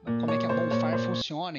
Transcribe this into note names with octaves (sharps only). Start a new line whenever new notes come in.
A#2
A#2 C#5
A#2 C5
A#2 C#5
A#2 C5